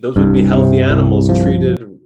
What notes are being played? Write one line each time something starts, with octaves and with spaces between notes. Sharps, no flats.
C2 G2
C3
C2
F3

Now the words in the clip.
Those would be healthy animals treated